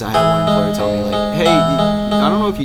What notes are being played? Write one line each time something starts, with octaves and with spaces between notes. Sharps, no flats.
E3 G#4
G#3
G#2
G#3
E3 F#5
G#3
G#3